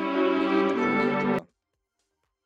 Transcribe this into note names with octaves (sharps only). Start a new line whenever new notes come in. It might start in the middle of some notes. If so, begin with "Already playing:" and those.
Already playing: G3 C#4 E4
F#4
G4
D3 G3 B3 A4